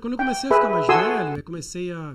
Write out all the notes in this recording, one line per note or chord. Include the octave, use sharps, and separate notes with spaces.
G5
G#4 B4 E5 B5
F#4 A4 G#5 C6 D#6 E6